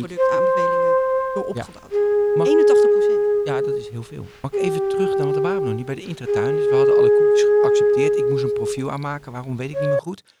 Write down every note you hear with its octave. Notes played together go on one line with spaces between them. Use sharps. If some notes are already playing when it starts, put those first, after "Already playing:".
C5
G#4
G#4
G4
G#4
C#5